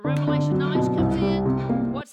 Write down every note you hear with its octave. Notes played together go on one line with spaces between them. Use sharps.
D3
D3
F#3
B2
C2
G3
C3
A#3